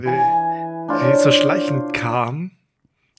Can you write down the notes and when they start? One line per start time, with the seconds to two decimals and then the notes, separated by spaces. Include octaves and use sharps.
0.05 E3 G#5
0.88 D4 F4 C5 C#5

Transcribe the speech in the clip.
Die, die so schleichend kam,